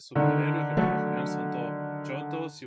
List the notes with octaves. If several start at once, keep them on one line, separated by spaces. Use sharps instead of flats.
D3 D#3
F#3 A3